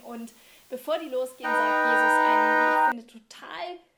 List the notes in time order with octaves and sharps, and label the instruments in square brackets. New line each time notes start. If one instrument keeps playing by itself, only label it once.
[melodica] D#4 B4 G5 A#5